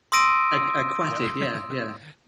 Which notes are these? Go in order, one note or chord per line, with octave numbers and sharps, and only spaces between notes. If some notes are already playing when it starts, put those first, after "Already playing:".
C6 D#6 E6 A#6 D7 D#7